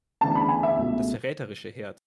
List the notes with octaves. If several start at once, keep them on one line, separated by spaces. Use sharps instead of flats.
D2 C#3 E3 B3 D4 A5
B5
G#5
E5
C#2 B2 F#3 A3